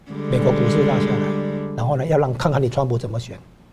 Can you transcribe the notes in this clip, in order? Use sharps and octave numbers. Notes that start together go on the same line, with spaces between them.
D3 G3 G#3